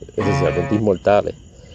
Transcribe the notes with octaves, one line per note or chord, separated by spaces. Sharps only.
C#3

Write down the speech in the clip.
esencialmente inmortales.